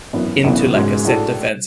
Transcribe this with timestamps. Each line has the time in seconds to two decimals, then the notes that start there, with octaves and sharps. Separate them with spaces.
0.13 G#1 F#2 E3 B3
0.44 G#1 F#2 C#3 E3 B3
0.74 G#2 G#3 C#4 F#4
1.05 A2 G#3 D4 F#4 A4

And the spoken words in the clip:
into like a set defense.